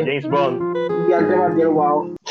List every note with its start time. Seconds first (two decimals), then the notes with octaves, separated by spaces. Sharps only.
0.24 D#4
0.31 F3 F4
0.46 G4
0.60 F3 F4
0.75 B4
0.89 F3 G#4
1.18 G#2
1.47 F3
1.76 F3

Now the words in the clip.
James Bond. Diante Matiel, wow.